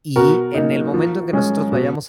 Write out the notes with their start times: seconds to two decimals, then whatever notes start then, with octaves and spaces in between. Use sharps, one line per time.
0.16 B2 F#4 A#4
0.54 A#3 D#4
0.94 F3
1.33 G#3 C#4
1.72 B2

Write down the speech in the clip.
y en el momento en que nosotros vayamos